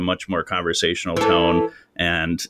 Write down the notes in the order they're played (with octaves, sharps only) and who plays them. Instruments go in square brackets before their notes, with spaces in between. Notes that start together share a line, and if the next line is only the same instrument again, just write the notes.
[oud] E3 A4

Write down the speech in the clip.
much more conversational tone and